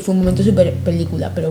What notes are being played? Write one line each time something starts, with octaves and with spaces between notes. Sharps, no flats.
F#2 C3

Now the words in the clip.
fue un momento súper película, pero